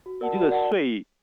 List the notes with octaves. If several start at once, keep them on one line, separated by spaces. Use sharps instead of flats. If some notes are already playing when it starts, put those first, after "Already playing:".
F#4
A#4 D5 F#5 A5
F#4
A#4 D5 F#5 A5